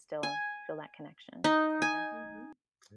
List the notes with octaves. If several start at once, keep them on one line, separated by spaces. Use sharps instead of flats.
G#5
D#4
G#5